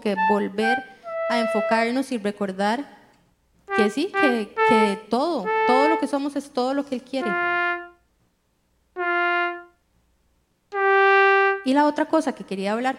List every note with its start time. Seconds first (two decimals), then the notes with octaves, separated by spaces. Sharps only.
0.17 A5
0.62 G5
1.05 E5
3.70 G4
4.15 G4
4.58 A4
5.46 A4
7.23 F4
8.98 F4
10.75 G4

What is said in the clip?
que volver a enfocarnos y recordar que sí, que, que todo, todo lo que somos es todo lo que Él quiere. Y la otra cosa que quería hablar